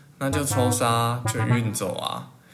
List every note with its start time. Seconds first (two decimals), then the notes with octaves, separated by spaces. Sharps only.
0.32 F#2
0.50 G#2
1.25 A2
1.38 A2
1.50 B2